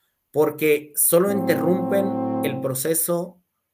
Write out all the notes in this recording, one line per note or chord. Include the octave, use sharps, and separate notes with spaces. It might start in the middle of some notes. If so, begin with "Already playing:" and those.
A2 F#3 C4